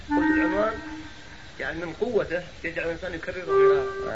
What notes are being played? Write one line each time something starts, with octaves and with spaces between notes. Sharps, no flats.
D4
D#4
G4